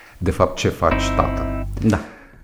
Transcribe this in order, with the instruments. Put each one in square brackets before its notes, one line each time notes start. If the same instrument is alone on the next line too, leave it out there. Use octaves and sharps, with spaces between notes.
[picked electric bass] G1 [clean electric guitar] C4 D#4 E4